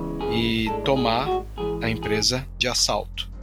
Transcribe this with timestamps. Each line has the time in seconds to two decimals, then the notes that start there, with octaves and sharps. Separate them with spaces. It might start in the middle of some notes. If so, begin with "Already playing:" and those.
Already playing: E2 C#3 E3 G#3
0.21 G#4
0.66 A2 G#3 D4 A4
0.96 G#4
1.26 F#4
1.57 G#2 E3 G#3 G#4
2.03 G#4